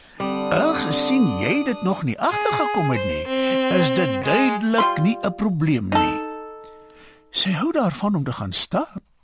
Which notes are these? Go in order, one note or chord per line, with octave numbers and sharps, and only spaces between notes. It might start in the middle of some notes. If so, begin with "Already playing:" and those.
D3 G3 C4 D4 D#6
G#4
C5
C4
G#3
G3 F4 C6
D#4 A4